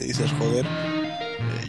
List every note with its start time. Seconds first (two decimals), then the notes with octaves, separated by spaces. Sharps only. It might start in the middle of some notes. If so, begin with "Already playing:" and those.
0.14 C2 D3
0.62 E3 D#5
0.84 D#4
1.04 F5
1.21 A#4
1.40 A#2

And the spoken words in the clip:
dices, joder, eh,